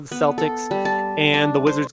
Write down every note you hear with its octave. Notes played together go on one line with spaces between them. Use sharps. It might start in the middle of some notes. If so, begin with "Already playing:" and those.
B3
A4
G3
A5
D4
C5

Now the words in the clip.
the Celtics. And the Wizards